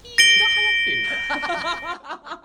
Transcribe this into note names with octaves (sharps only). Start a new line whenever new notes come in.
A#6 D7 G7